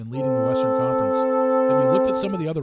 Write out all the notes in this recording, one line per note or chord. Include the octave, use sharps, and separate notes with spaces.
C4 A4